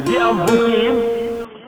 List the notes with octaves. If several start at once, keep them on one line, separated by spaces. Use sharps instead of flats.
F4
A#3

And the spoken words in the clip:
بأنفسهم